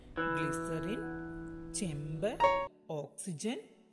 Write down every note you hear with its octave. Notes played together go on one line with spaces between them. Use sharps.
E3
C#5 A#5